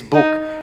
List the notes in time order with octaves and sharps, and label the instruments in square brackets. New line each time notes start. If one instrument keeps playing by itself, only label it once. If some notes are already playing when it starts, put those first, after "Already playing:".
[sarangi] D#4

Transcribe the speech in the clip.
book,